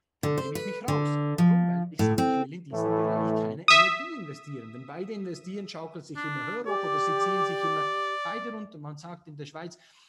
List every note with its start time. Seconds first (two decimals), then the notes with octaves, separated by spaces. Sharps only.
0.23 D3
0.38 C5
0.55 B4
0.88 D3
1.38 F3
1.99 A2
2.18 C4
2.73 A2 E3 A3
3.68 E5 D#6
6.16 D4
6.66 G4 D5